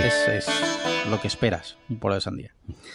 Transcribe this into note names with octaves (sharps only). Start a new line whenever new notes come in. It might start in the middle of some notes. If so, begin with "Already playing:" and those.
Already playing: A3 D4
A3 D4
E4
B3 E4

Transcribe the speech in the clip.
es, es lo que esperas, un polo de sandía.